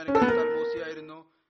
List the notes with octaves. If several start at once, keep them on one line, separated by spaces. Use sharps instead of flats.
C#4
A4
B3
A#4